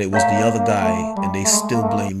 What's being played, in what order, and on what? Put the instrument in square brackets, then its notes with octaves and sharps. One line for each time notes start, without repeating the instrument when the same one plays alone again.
[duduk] A3 [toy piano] A#4 C#5 F5 A#5
[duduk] A#3
A#3
A3
G3
A3
G#3
A#3
A3
A#3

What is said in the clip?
it was the other guy and they still blame